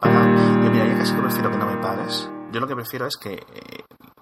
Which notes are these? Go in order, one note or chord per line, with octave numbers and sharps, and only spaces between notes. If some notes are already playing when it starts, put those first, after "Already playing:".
A#2 D#3 G3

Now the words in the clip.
pagar. Y yo, mira, ya casi que prefiero que no me pagues. Yo lo que prefiero es que eh,